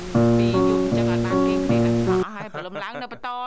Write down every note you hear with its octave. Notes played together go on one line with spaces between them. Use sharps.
A#2
F#3 C#4
A#2
F#3 C#4
A#2
F#3